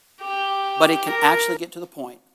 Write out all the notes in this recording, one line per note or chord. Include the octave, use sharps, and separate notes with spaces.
G4
A#4